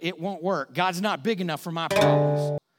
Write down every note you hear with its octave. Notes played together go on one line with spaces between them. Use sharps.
G3
G#3
D3